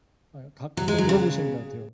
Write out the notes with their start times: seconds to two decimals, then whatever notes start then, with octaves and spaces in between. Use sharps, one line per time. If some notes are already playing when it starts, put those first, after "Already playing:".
0.77 F#3
0.88 G#3
0.98 F#3
1.09 C#3